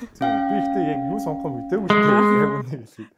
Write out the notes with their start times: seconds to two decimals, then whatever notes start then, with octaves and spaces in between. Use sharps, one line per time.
0.21 C#4 F5 G5
1.90 G#3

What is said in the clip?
Тийм би ихтэй яг юу сонгох мэдээгүй л дээ яг үнэ хэлээд.